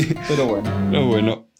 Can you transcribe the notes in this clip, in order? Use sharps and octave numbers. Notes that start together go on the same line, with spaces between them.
F4
D#4
G2 C#3 F#3
E4